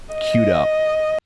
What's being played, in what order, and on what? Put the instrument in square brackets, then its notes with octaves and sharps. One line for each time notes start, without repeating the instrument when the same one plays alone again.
[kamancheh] D#5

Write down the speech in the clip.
queued up.